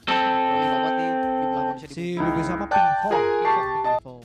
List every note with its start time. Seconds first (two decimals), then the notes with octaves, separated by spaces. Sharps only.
0.08 C4 A4
2.17 C#2 D#4 E4
2.71 D5 G5 A5 F#6
3.10 F4 G#4 A#4 G#5 A#5
3.45 G4 A5 C#6 C7
3.84 D#5 A5